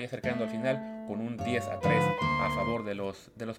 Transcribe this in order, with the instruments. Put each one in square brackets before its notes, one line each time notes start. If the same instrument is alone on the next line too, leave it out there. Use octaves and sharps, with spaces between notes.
[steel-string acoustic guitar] A3
G2 C#5
[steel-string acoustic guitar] G#2 D3 F3 [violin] B4
[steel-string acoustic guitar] D2 A#3 [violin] C6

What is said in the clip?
ya acercando al final con un 10 a 3 a favor de los, de los